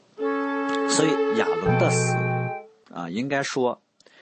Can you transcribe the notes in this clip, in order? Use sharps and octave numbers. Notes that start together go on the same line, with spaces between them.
C#4 A4
B2 F3 G#3 F#4 G5